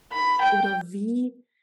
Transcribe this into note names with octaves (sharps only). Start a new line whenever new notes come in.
B5
G5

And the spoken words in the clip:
oder wie